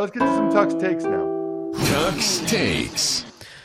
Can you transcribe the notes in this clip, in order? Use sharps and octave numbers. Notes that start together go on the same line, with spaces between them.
E3 C#4 C5 B5
G4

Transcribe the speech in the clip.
Let's get to some Tux takes now. Tux takes.